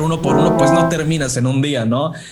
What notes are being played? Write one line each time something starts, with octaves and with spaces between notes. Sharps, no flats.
D#3 F#3 A3
E3 C4 E4 C5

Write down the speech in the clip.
uno por uno, pues no terminas en un día, ¿no?